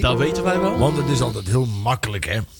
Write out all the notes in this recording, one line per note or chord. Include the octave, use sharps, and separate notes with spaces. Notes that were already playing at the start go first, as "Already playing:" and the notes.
F3 A#4
F3
C5
E4
F3
E4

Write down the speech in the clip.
Dat weten wij wel. Want het is altijd heel makkelijk, hè?